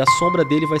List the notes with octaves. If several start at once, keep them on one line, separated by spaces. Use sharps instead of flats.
C6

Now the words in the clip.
a sombra dele vai